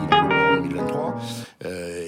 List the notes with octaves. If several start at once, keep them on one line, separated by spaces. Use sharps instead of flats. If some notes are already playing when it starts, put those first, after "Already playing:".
Already playing: D#2
G#4
C#3 G3
A#4
C#3
G#3 B3
A#2